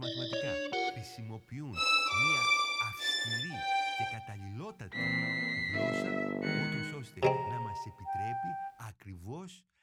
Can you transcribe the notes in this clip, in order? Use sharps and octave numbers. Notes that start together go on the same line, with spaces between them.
E4 D5 D#5
C#5
D4
F4 G4 A#4 F#5
E6
D6
A6
G5
A#2 E3 C4 B6 C7
G1 E5
D#3 G#3 F#6 C#7
C3 G#3 C4 A#5
G5